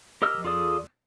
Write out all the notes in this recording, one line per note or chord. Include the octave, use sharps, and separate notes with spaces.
G4 A#4 D#5 E6 F6
F4 G#4 A4 D5 D#6